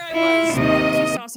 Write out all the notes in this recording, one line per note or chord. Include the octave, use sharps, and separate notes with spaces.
E4 F4
D#2 C3 D#3 D#5